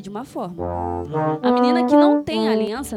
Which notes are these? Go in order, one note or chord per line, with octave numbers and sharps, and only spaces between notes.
F2
D#3
B3
D4
A3